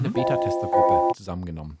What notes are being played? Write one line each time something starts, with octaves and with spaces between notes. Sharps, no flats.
C#4 F4 C5 D#5 G5
C#4 F4 C5 D#5 G5